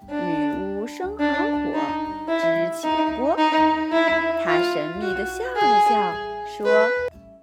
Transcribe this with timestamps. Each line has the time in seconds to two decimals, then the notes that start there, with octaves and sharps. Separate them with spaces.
0.10 D4
1.19 D4
1.74 D#4
2.28 E4
2.83 D#4
3.38 D#4
3.92 E4
4.47 F4
5.02 F#4
5.56 G#4
6.66 B4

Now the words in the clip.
女巫生好火，支起了锅。她神秘地笑了笑，说